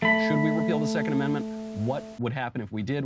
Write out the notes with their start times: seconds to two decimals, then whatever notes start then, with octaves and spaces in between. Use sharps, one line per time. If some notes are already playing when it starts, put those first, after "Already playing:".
0.02 A3 B5